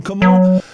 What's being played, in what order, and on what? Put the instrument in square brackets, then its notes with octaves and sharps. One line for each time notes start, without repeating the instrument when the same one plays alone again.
[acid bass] F#3